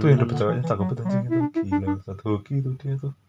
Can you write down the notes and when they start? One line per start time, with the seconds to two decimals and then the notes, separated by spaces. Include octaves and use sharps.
0.17 C3
0.33 D3
0.49 E3
0.64 E3
0.79 F#3
1.05 F#3
1.10 G3
1.31 E4
1.40 D4
1.56 E4
1.72 D4
1.87 D4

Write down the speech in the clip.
tuh yang dapet ceweknya cakep banget anjing itu gila satu hoki itu dia tuh